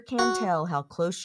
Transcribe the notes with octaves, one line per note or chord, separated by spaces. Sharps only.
F#4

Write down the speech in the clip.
can tell how close